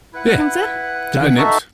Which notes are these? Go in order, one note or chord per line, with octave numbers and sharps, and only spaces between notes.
E4 B4 F#5
D#4 F#4 A4 E5